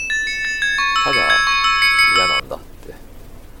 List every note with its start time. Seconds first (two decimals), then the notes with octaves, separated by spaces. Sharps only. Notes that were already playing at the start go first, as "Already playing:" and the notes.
Already playing: E7
0.10 A6
0.27 C#7
0.45 A6
0.62 G#6
0.78 C#6
0.96 E6
1.13 C#7
1.30 G#6
1.47 C#6
1.64 E6
1.82 C#7
1.99 C#7
2.16 E6